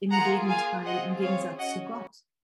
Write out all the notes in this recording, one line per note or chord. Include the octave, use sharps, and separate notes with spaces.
A#3 F4 G#4 F#5 A#5
F5 G#5
C4 F4 G#4 D#5 F#5
C#5 F5
C#4 F#4 D#5 F#5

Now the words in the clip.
im Gegenteil, im Gegensatz zu Gott,